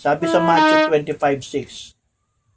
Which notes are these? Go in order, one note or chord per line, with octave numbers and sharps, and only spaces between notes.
E4
D#4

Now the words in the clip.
Sabi sa Matthew 25.6